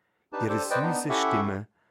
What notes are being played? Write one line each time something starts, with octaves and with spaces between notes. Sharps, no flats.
D4 D#4 G4 B4 A5
D4 G4 A4 C5
B4 C5 D5 D#5 G5
B3 D4 D#4
C#4 E4 G4 A4 E5 F#5